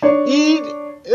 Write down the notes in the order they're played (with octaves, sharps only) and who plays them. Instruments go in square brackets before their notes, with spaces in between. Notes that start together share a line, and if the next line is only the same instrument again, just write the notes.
[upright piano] D4 C#5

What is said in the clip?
e